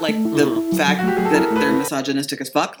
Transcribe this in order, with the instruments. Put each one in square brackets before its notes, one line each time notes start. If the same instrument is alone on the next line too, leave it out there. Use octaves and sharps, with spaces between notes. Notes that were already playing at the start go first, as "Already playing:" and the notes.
Already playing: [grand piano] A4
[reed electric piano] A3
E4
E4
E4
F#3
F#3
[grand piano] F#4
[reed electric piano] A3 [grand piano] G4
[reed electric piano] F#3 [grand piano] G#4
[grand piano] A4
[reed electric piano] E4 [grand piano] A#4
[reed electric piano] A3
[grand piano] B4
[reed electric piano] E4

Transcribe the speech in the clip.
Like the Mhm. fact that they're misogynistic as fuck.